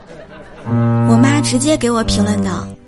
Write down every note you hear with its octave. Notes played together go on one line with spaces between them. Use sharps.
A#2
G2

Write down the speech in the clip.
我妈直接给我评论道